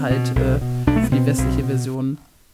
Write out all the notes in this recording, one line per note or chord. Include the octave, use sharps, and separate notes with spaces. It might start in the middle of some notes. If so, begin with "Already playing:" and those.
Already playing: C4
B2
B1
B2
B1 D4
A3
B3
B2 C4
B1
B2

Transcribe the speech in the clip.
halt äh, für die westliche Version